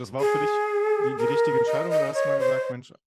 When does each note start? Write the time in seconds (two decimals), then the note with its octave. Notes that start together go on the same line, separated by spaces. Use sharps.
0.20 G#4
1.18 A#4
1.66 D#5
1.91 D#5
2.14 C#5
2.39 C5